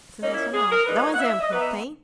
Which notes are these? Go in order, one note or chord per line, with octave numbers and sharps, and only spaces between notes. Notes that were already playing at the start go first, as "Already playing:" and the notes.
A#2 A#3 C#4 D#4
E4
G#4
A#4
A#2 G#3 D#4 B4
C#5
F#5
E5
E5
D#5
E3 B3 D#4 B4
E5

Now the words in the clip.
Sensacional. Dá um exemplo, tem?